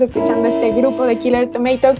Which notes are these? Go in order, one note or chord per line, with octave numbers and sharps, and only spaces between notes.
A#3 C#4 E4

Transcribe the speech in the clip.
escuchando este grupo de Killer Tomato